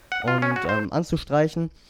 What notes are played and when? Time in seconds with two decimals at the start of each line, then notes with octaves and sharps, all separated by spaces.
0.12 F#5
0.28 F4
0.42 C#4
0.56 F#4
0.69 C5